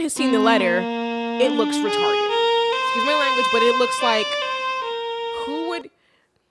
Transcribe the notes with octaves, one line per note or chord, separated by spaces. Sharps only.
C4
A#3
D4
G#4
A#4
C5
D5
C5
A#4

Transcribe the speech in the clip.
has seen the letter, it looks retarded. Excuse my language, but it looks like who would